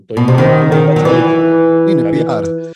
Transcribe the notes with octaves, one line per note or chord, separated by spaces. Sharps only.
B2
C3
D#3
D#3
F#3
E3